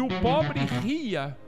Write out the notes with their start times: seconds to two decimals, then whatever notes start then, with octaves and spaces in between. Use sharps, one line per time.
0.10 F#3
0.25 E3
0.40 D3
0.56 C#3
0.72 B2